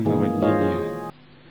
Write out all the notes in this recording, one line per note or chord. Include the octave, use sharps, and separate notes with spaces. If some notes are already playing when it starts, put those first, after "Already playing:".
B2 D#3 E3 G#3 A#3 G#4
F4 G#4 C5 C#5 D#5 F5
G#4
G#4